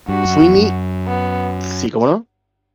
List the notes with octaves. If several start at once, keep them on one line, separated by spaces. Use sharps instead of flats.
G2 F#4
F#2
E2
G2
F#2
B3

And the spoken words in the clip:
Sweeney, sí, como no.